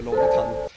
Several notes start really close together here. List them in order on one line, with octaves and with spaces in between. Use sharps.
A4 C5 A5 D5 G#5